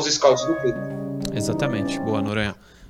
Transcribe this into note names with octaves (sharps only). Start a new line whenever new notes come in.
D#5
C#5
C#3
G3
C#3
G3
D#4
E3
D5
C#4
C4
C#4